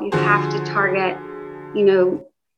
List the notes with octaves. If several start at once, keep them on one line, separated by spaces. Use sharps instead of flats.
D3 F3 F#4 G#4 C5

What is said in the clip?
You have to target, you know,